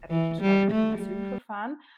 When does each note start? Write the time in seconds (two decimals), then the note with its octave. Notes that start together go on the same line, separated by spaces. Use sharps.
0.10 E3
0.41 G3
0.71 A3
1.01 G3